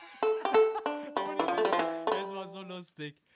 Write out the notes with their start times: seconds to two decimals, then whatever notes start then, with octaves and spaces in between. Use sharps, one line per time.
0.23 A4
0.45 G4
0.54 A4
0.86 D4
1.17 G3
1.39 E3
1.48 F3
1.58 A3
1.65 G3
1.73 F3
1.79 E3
2.07 A3
2.12 G3